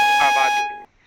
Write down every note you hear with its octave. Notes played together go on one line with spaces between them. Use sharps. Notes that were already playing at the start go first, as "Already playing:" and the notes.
Already playing: G#5